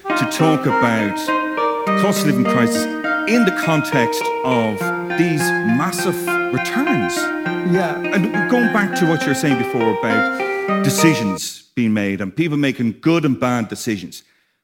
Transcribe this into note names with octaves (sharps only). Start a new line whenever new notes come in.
G4
D#4 F4
C4 G4
C4 A#4
D#4
D#4 C5
A#4 D5
G3 D#5
G3
A#3 D#5
D#4
D#4 F5
D#4 F5
D#4
A#4
A#4
A#4
F3 F5
F4 G5
F3 G#5
F4
F3 G5
F4 F5
F4 G5
G5
F4 G5
G5
D#4 F5
F3 G5
F3 G5
D#4
F3 G#5
G#5
C4 G5
C4 G5
C4
G4
A#4
C4 F5
G4
G3 D#5
A#4 D#5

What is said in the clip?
to talk about cost of living crisis in the context of these massive returns. Yeah. And going back to what you were saying before about decisions being made and people making good and bad decisions,